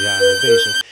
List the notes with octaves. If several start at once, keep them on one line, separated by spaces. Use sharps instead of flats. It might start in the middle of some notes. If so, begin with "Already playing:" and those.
Already playing: G6
B4
A#4